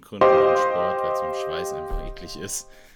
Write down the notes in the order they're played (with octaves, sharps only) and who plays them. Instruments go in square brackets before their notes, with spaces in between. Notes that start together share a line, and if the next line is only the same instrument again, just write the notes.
[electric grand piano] G4 C5 D#5 F5 C6 D6